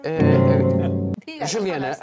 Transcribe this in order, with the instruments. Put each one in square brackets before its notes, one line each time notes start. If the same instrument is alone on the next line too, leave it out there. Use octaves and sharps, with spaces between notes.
[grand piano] G2 D#3 F#3 A3 C#4 [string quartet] C3 C4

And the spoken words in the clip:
Eh, eh, Juliana, falaste.